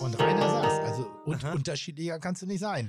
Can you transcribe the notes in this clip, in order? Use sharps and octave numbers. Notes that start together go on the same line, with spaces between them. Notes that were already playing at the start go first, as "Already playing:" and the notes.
Already playing: F4
G2 D3 D#3 F3 G#3 D#4
D3 D4
D#3 D#4